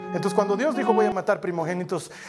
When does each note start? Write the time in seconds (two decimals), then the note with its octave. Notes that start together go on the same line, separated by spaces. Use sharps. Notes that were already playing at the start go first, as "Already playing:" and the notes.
Already playing: F#3 G#4
0.47 B3
0.60 A3
0.74 G#3 F#4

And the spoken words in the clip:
Entonces cuando Dios dijo voy a matar primogénitos,